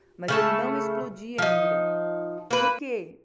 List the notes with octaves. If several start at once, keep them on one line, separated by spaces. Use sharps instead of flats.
C#3 A3 A5
F3 D#4
A#3 B4